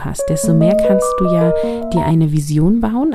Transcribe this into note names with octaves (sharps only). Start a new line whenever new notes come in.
C#5
A3
D#5
B4
D6
D#5
A#4
A#3
E5
A#5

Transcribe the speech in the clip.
hast, desto mehr kannst du ja dir eine Vision bauen.